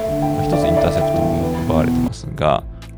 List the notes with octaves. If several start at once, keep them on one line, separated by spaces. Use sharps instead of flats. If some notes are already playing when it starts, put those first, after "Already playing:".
Already playing: A3 E5
D3
G5
D3
D5
E4 E5
D5
D3 E5
G5
E2
B3
B2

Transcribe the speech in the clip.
あ、1つインターセプトも奪われてますが、